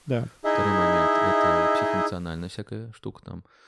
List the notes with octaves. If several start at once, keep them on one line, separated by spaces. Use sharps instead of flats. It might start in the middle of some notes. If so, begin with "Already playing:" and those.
D#4 E4 G#4 D#5 E5